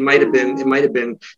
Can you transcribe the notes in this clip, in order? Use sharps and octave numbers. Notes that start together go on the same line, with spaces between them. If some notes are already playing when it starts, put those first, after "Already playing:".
G#4
F4
D#4
C#4